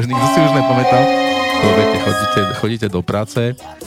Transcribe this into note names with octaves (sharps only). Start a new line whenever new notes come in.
C#4 E5 G5 C6
C#4 C5 D#5 F#5 C6
A3
D#5 G#6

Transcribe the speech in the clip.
nikto si už nepamätal, lebo viete, chodíte, chodíte do práce